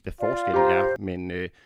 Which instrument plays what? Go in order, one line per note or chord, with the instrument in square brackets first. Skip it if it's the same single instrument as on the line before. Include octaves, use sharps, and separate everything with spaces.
[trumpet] F4 [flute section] D5 F5
[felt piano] G4 A#5 [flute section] C5